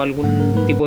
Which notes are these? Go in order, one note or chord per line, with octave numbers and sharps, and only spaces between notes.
G#2 F#3 A#3 F#5
A#4
B4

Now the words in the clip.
algún mm. tipo